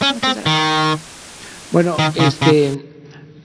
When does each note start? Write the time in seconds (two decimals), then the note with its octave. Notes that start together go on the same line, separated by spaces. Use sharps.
0.02 C#4
0.23 C4
0.46 D#3
1.99 D#3
2.20 C#3
2.42 C#3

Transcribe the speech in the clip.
Muchas gracias. Bueno, este,